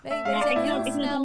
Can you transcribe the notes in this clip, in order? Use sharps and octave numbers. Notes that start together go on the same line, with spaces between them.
A3 E5
F5
A3
D5
A2 E4
A2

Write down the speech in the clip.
Wij, wij Ja, zijn ik heel vind, ik vind het snel.